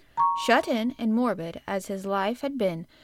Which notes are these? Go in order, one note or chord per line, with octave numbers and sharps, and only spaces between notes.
A#5 C#6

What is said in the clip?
Shut in and morbid as his life had been,